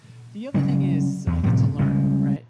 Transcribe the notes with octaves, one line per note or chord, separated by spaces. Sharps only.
C#3 F#3 G3
E2
A2 C3 F3 G3
C#3 G3 G#3